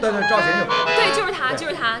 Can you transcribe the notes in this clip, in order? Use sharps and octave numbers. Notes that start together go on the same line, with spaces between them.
G#5
F4
B4 C6 D6
G#4 B4 E5
A3 C#4